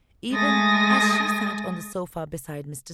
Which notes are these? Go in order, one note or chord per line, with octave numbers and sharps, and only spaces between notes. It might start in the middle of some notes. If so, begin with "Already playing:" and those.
G#3 A3 G#5 D#6 A6 A#6